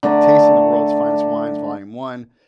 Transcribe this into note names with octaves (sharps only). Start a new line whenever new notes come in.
D3 A3 D5 A#5